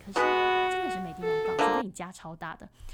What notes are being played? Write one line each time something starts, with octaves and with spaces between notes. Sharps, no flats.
B2 G#3 B3 F#4
A4
D3 F3 A#3